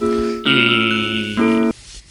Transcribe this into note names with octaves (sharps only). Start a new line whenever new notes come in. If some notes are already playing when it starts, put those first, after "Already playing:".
Already playing: A#3 C#4 F4 G#4 E6
A3 C#4 F4 F6
E6
F#6
A#3 C#4 E4 A4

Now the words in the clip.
Y